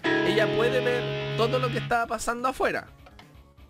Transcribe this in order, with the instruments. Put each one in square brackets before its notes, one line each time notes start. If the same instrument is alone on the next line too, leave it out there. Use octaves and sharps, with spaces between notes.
[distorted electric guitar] C#2 [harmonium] G#3 [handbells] D4 F#4 G#6 [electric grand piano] E4 A4 A#6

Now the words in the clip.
ella puede ver todo lo que está pasando afuera.